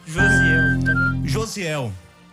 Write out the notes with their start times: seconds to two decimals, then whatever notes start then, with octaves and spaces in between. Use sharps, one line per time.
0.18 F1 F2 C3 G6
0.86 G6
0.95 F6